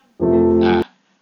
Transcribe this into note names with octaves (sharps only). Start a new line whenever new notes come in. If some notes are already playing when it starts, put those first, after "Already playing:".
F2 C3 F3 A3